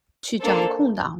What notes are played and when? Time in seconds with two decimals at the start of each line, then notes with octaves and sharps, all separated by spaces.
0.40 A#3 D4 A4 C5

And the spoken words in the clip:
去掌控的啊。